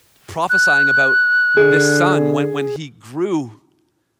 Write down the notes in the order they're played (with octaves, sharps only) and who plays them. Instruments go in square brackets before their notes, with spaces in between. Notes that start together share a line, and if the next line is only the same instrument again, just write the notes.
[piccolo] F#6
[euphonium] D3 [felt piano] G#4